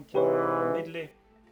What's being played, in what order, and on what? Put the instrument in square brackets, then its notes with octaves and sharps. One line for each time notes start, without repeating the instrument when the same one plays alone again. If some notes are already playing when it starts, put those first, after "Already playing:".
[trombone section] G#2 E3 [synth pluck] G4 B4 C#5